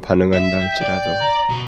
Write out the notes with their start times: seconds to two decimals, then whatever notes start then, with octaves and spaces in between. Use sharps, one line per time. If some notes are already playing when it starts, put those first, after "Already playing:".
0.33 E5
0.62 G5
0.82 D5
1.21 A#5
1.49 B2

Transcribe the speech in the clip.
반응한다 할지라도,